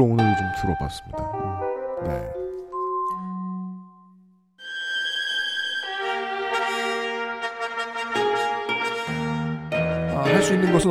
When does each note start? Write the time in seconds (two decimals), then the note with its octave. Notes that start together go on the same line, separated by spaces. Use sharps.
0.19 G5
1.13 D#4
1.33 G4
1.61 B4
1.75 C4
1.96 F3
2.35 F#4
2.72 C6
3.10 F#3
4.65 G6 G#6
5.88 G4
8.15 G#4
8.69 A#4
9.07 D#2
9.72 E2 D#5
10.25 D#4 G#4 A4 D5 D#5
10.67 G4